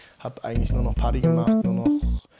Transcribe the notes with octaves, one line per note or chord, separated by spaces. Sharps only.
E1
G#1
A1
E3
A3
F#3
D4
A#1